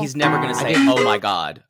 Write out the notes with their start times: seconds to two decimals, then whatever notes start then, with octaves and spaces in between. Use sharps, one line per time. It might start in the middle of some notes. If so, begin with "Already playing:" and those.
0.22 G2 B2 D#3
0.74 C#4
0.96 G#4 B4 C5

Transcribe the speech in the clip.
he's never going to say, "Oh my God,